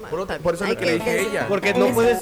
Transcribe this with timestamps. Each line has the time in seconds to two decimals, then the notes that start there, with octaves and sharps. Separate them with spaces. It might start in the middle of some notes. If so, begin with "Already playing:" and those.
1.00 A3
1.18 C#4
1.41 C#3
1.62 G#2
1.75 B3
1.88 A#2
2.03 F#3